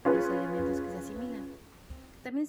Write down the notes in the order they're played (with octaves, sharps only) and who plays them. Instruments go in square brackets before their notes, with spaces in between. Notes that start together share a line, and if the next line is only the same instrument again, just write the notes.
[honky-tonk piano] C#4 F4 G#4 B4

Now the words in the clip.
por los elementos que se asimilan. También